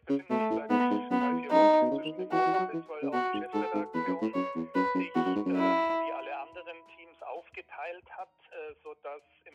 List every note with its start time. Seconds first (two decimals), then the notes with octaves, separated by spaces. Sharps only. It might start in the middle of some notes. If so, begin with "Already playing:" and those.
0.09 C#3
0.30 B2 A3
0.50 A2
0.69 G#2 B3
0.90 G#2
1.10 F#2 B3
1.31 E2
1.51 F#2 D#4
1.61 G#2
1.81 B2
1.91 C#3
2.04 D#3
2.18 F#3
2.32 E3 F#4
2.46 E3
2.58 F#3
2.73 E3
3.02 C#3
3.13 B2 F#4
3.33 G#2
3.53 G#2 A4
3.74 G#2
3.94 E2 B4
4.07 F#2
4.21 A2
4.34 F#2 C#5
4.55 E2
4.75 F#2 B4
4.95 F#2
5.15 E2 F#4
5.26 F#2
5.35 G#2
5.46 F#2
5.56 E4